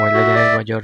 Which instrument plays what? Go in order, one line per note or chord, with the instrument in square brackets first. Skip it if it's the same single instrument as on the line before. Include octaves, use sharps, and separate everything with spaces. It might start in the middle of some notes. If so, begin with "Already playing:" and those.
Already playing: [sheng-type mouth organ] E5
[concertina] F#4
D5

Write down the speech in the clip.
hogy legyen egy magyar